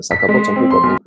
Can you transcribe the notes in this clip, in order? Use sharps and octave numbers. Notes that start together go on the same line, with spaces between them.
B6
G#3
C4
C6
B1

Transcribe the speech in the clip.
ça capote un peu. Quoi. Donc,